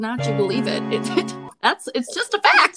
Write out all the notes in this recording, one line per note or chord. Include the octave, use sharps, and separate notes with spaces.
C#3 C#4 A#4 D5 F5
C#3 A3 F#4 G#4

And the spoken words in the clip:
not you believe it. It, it that's it's just a fact.